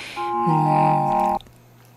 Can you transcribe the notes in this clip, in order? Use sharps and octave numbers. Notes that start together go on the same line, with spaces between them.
F4 G#5 C6
A#3
G3 G5 A#5
F5 G#5
G3 D#5 G5